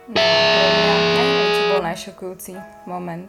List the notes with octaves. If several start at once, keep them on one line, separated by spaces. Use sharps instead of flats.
G#4 E5